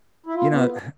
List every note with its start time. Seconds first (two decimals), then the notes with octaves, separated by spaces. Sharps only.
0.26 E4
0.35 F4
0.51 B3